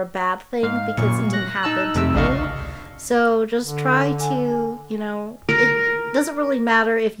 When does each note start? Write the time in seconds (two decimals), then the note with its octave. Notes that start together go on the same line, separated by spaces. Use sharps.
0.63 G#2 F5
0.97 F#2 A#2 C#6
1.33 F#6 A#6
1.63 D#4 A5 E6 F#6
1.95 F2 C3 A3 E6
2.14 G#1 C#2 D4 D#5 F5 C#6
3.61 D3
4.21 G#5
5.49 A#4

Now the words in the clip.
a bad thing because it didn't happen to you. So just try to, you know, it doesn't really matter if